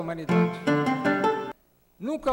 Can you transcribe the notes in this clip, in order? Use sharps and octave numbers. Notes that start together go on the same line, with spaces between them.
F3 A3
D3 D4
C4
G3 D4
A4